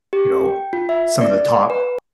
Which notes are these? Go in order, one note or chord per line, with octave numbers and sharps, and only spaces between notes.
G4
G5
F4
E5
D5
B4